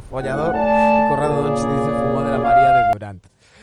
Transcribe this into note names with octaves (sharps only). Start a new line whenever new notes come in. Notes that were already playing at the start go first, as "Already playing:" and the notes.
F#1 A2 C3 F#5
A3 D5 G#5 A5
A#2 C#3 A#3 G#4 D5
F5